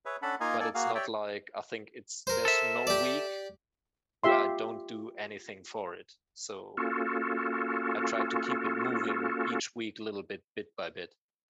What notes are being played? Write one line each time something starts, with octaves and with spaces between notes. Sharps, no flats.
G#4 B4 C#5 E5
C#4 D4 A4 F#5 A5 B5
A#3 D#4 F4 D#5 F5 G#5
A#3 D#4 A4 D5 G#5
A#3 F#4 G#4 F5
G4 C#5 D5 E5 G5
A#4 C5
A4 E5
G4 D5
F4 G4 E5 C6
A#3 C#4 F4 F#4 A4